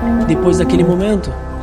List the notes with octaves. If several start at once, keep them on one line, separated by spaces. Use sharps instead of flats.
A#3
A3
F#4
D#2
C4
E3